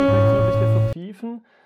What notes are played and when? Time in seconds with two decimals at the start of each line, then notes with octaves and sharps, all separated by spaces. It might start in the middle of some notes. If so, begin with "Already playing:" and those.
Already playing: C#4
0.08 G#2
0.24 A2
0.39 A2
0.54 A2